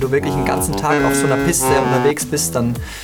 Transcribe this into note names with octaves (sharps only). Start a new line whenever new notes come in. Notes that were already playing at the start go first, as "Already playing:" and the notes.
F#2
G2
D3
C#3
C3
B2